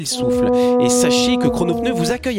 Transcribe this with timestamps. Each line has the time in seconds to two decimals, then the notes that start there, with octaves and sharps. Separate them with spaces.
0.13 B3
1.42 A#3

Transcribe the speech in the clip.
le souffle. Et sachez que Chronopneu vous accueille